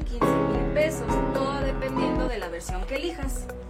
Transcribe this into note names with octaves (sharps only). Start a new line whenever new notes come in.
C3 E3 G#3 C#4 C#6
C3 E3 G#3 C#4 A#5
F3 A3 C4 D#4 B5